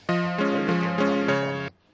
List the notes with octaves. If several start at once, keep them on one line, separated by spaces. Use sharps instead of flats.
F3 D#5
G#3 C#4
F3
G#3 C#4
C#3 C#5